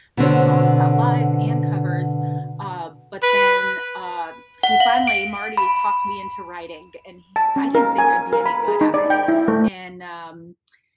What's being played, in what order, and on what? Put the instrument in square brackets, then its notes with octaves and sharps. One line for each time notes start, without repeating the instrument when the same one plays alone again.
[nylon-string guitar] B2 D3 C4 C#5
[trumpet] B4
[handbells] F#5
F5
D7
B5
[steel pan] A5
C#4
A#4
G#5
A#4
B5
G#4
D#4
D5
G5
E4
A3